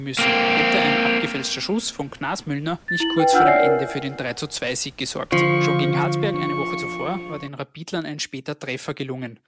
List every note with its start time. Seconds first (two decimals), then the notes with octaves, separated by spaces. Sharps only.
0.19 A#3 C4
2.88 A6
3.00 E4 F#7
3.17 B4 G5
3.33 D4 F4 F#5 E6 F6 G6
3.44 C#5 D5 E5 G#5 C7
3.59 A#4
5.32 D3 F3 C#6
6.34 D4 C#6